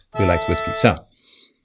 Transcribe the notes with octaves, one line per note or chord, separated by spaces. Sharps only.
A4 E5 A5